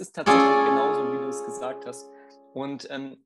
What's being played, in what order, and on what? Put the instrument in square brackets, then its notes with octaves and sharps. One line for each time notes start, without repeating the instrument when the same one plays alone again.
[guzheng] C#4 F4 G#4 A4 D5